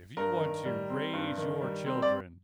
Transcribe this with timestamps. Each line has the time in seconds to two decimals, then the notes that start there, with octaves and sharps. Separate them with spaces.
0.17 G2 A#4
0.41 D#3
0.65 G3
0.89 C4
1.13 G2
1.38 D#3
1.62 G3
1.86 C4
2.02 D5